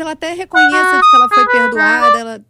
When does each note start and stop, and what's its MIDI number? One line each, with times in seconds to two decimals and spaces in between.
0.56 0.66 78
0.73 0.98 66
1.02 1.23 87
1.32 1.43 68
1.49 1.68 71
1.77 1.95 63
2.01 2.13 74